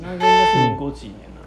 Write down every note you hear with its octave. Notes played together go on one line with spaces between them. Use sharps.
A4